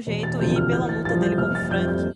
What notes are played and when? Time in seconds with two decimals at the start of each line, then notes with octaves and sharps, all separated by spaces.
0.07 E1
0.23 A6
0.40 D2 C3 F3 G6
0.56 F6
0.72 A1 G6
0.89 A6
1.05 G2 F3 A6
1.22 G6
1.38 F1 F6
1.55 A6
1.71 F2 C3 G3 G6
1.88 G6